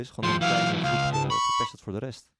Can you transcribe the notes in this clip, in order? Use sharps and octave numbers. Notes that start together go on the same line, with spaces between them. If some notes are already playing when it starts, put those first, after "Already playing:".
D#2 F3 C6
E3 F#3 F5
C#2 F5
A5
B5 C#6